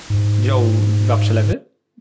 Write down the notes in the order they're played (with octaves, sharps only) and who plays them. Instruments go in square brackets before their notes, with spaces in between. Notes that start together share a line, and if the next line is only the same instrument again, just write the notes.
[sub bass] G#2